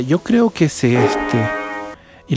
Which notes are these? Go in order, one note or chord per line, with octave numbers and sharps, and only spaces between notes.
G#2 D4 D#4 G#4